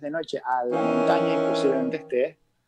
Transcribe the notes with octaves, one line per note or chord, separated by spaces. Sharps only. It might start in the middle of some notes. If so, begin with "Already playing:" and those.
D#3 E3 C4 C#4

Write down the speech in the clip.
de noche, a la montaña y posiblemente estés